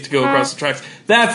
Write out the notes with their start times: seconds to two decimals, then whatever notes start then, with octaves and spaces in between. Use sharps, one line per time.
0.23 C#4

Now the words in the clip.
to go across the tracks. That's